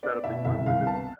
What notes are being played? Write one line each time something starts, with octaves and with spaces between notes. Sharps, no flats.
B3 D5
B2 E5
C2 E5
C2 F5
B3 A5